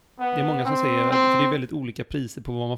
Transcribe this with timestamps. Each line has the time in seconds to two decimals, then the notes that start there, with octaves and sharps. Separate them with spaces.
0.19 B3
0.65 C4
1.11 C4